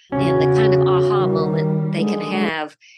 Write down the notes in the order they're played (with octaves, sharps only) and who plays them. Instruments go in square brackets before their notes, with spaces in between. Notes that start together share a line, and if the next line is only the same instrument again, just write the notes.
[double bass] E2 C#3 [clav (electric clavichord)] C#4 [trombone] F#4
[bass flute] D#3 [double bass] G3
[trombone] D3 [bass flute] G#3